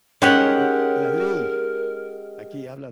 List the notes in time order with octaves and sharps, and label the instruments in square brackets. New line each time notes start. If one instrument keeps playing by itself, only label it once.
[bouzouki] G#3 G4 F#5 [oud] C#4 D#4 [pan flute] A#4